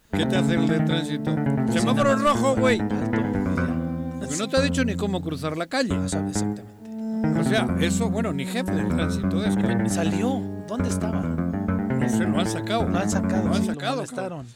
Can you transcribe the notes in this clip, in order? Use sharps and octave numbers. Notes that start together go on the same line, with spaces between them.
G2 A3
C3
C#3
C#3
E3
D#3
D3
A3
D#3
D3
C#3
C3
A#2
A#2
A#2
A2
G#2 B3
G#2
A2
A2
G#2
G2
F#2
F2
E2 C4
F2
F#2
G2
G#2
A3
D#3
E3
C3
B2
F2 G3
F#3
G2
G#2
E2
F2 G3
F#2
G2
G#2
A2
A#2
A2
G2
G#2
G2
G#3
F#2
F#2
F2
F#2
E2 A3
F2
G2
F#2
G2
C3
B2
A2
G#2
G2
A2
F2
F#2
G2
G#2 A3
F#2
F#2
G#2
F#2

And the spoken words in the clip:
¿Qué te hace el de tránsito? Pues sí, Semáforo más rojo, güey. Alto y ya. Porque Sí. no te ha dicho ni cómo cruzar la calle. Ah, Exactamente. ¿No? O sea, eso, bueno, ni jefe de tránsito es, cabrón. Salió. ¿Dónde estaba? No sé, lo han sacado. Lo han sacado, Lo han sí, sacado.